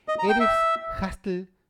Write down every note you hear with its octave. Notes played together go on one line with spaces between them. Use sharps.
D#5
A#5
G5
E5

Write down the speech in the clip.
eres Hustle